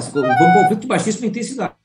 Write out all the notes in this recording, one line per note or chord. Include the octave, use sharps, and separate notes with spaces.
F6
D#5
G5
F#5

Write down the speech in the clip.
Foi um conflito de baixíssima intensidade.